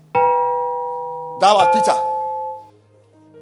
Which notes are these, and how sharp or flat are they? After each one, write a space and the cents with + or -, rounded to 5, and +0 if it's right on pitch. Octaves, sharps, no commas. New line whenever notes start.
B4 +0 G5 +30 A#5 +45
C5 -5 A5 -30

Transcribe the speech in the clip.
that was Peter.